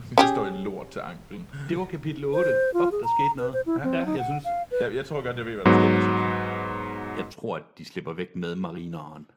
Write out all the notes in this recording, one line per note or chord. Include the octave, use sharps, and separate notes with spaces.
C#4 G4 G#4
C5
F4
G#4
A#5
B4
C5
E4
C4
D#4
F#5
F5
B4
G#2 F#3 B3